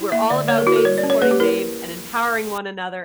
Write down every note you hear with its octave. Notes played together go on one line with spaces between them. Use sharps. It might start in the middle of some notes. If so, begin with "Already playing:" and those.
Already playing: E4
A#3 E5
D3 D5
A#3 C#5
A#4
E4 F#4
A#4
G3 C#5
D5
C#4
C#5
A#3 B4
G4
E4 A#4